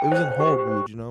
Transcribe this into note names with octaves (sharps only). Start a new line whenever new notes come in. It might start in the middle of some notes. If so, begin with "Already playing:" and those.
Already playing: G5
C5
G4
C5